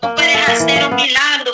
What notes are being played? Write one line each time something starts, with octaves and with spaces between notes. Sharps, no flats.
A#3
E4
A4
A#3
E3
F5
B3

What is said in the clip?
Tú puedes hacer un milagro,